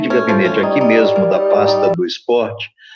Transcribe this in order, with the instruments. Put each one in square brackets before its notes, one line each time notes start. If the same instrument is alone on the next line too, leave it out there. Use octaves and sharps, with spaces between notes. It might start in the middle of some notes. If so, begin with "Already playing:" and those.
Already playing: [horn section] A3
[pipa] C#4
F3
C#4
[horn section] G3 [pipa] D#4
[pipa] D#4
F#3
A#3
D#4
F#3
D#4